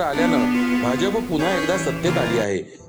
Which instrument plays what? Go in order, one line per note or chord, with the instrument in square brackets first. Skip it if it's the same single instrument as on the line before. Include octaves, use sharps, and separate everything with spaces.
[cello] B3 G#4 [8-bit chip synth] D4
[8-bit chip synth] F4
[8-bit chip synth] C#4 C#5 G6 [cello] G#4 B4
[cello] E3
[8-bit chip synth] C3 E3 A#3 [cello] F4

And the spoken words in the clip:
आल्यानं भाजप पुन्हा एकदा सत्तेत आली आहे.